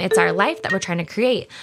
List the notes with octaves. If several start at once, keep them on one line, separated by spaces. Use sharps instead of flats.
A4
A#6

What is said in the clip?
It's our life that we're trying to create.